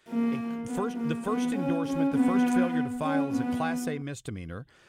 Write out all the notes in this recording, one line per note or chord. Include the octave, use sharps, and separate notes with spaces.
A#3
B3
A#3
B3
C#4
C#4
B3
C#4
B3